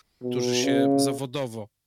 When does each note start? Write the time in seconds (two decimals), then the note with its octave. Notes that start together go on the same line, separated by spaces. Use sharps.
0.23 B2
0.64 C#3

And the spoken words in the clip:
którzy się zawodowo